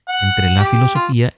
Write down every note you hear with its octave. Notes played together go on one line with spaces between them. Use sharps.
F#5
G4
F4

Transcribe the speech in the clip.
entre la filosofía